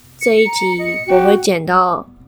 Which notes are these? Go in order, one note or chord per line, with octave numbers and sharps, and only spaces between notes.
C#7
A#5
D#5
F#4 G5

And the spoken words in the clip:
这一集我会剪到